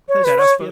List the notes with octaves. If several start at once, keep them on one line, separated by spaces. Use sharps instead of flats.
C#5
B4
C#5